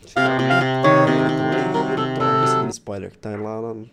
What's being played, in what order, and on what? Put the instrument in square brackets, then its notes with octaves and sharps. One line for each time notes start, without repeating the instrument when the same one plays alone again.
[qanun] C3 [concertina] F5
[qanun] C3
[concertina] F5
[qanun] C3
[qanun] D#3 [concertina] C#5
[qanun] C3
C3
F#3
[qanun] C3 [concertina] A#4
[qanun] C3 [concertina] A4
[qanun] C3 [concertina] A4
[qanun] F#3